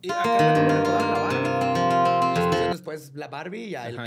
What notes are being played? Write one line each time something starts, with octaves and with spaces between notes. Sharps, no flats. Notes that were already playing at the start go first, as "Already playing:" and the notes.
F4
A#3
D#3
G2
F4
F4
A#3
F4
C3
F4
C4
F3
F4
C4
C4
F2
F3